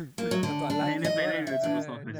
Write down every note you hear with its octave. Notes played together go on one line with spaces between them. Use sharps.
A#3
F#3
D3
D4
D#5
E5
D4